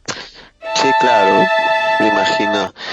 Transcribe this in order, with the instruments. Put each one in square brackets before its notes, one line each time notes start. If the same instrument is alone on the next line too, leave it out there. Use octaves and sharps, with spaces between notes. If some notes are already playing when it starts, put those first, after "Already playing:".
[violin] E5 A5